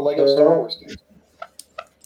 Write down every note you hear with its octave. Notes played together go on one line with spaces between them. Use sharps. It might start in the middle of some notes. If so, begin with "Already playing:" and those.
C#3
D3
E3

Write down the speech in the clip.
Lego Star Wars games.